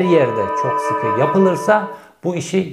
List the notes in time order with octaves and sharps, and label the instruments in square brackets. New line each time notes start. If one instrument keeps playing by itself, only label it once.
[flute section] D#4 A4 D5 B5